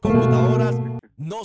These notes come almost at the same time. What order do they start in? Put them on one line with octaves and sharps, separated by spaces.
A3 A#3 B2